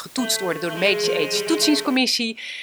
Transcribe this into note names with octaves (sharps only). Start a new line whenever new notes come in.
A3
A3
G#3
F3
G#3
G3
G#3
A3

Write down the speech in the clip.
getoetst worden door de Medische Ethische Toetsingscommissie.